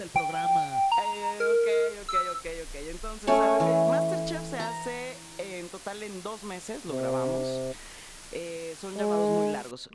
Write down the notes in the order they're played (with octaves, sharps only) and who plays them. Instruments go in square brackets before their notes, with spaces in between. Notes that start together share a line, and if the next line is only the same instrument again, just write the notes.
[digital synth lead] G5
A#5
A#4
E6
[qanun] A3 C#4 C#5
E3
A#5
[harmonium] C3
[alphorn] G#3